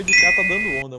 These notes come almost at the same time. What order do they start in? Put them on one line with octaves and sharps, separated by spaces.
D#7 B6 C7